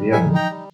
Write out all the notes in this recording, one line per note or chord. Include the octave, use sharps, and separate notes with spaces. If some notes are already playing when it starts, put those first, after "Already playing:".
Already playing: G3
E5 G#5
D#4
G5 A#5
G3